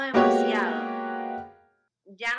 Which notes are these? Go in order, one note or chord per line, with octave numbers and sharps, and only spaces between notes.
G#3 A#3 B3 F#4 G4 C#5